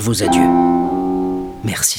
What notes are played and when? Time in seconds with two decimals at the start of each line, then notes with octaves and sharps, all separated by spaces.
0.23 F2 E4 G5
0.82 F#2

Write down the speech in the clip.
vos adieux. Merci